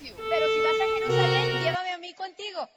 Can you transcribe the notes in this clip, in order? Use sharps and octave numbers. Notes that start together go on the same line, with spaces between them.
A4
C3 F#4 A#4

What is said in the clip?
you. pero si vas a Jerusalén, llévame a mí contigo.